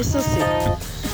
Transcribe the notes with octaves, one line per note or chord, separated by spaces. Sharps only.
D#4
F3 D#5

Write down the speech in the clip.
isso sim.